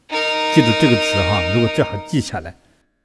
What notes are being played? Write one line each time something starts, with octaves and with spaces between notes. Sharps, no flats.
D#4 A#4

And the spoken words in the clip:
记住这个词哈，如果最好记下来，